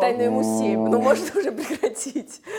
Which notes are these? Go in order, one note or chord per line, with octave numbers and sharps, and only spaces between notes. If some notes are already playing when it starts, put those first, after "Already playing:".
A2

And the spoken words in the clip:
Тайна ему 7. Ну, можно уже прекратить.